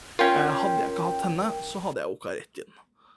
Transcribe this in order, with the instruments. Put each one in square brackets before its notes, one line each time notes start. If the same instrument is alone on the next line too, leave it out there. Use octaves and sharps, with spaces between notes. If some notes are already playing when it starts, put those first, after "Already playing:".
[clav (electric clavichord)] C#4 F4 [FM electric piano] A#4 G5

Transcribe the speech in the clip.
Uh, hadde jeg ikke hatt henne, så hadde jeg oka rett inn.